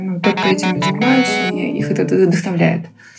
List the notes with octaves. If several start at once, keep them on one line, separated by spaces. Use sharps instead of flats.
F#3 G#3
F#3
E3
D4
F#3
D3
E3
F#3 B3
G#3
D4
D3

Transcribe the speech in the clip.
ну, только этим и занимаются, и их это вдохновляет.